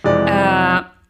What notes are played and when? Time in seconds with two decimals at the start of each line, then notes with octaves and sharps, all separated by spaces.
0.04 F2 C3 E3 G#3 D5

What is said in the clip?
eh,